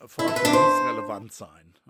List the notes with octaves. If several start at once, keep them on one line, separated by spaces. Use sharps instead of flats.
E4
A4
B4
D4
C5